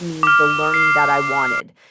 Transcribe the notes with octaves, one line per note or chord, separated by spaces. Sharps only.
D6
F6
C7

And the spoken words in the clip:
me the learning that I wanted.